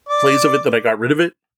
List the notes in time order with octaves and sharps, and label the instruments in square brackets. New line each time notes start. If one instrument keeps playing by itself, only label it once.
[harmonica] D5 D6